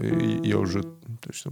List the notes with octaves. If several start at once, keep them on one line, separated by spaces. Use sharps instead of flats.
E3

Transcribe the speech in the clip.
Я уже, точно,